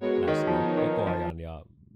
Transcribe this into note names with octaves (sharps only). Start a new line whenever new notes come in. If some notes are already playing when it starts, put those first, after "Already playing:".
Already playing: G#3 B3 F#4 A#4 C#5
D#3
F3 B3 D#4 A#4 C#5
D#3
F3